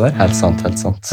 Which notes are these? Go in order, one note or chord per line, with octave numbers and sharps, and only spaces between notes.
A2